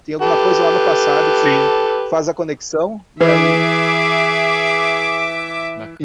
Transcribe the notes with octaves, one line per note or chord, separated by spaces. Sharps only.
G4 A4 B4
E3 G#4 B4 E5 D6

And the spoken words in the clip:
Tem alguma coisa lá no passado que Sim. faz a conexão e aí. Bacana.